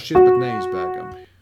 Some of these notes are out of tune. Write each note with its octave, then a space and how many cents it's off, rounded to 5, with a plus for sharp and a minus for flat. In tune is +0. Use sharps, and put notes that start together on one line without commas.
F#4 -10